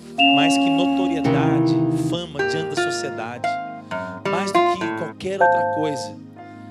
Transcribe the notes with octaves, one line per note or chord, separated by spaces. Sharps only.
C#4 F5 E7 F7
C3 D#3 E3
G4
F4
F5
F#2
G3
F4
A2
C5 F5 A5 G6